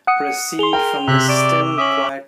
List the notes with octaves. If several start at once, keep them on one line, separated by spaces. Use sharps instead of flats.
F#5 D#6 C#7
G#4 C6 F7 G7
A#4 G5
C3 E5 E6 F#6
D5 C#6 D6 D7
C#4 E5 D6 D#6 F#7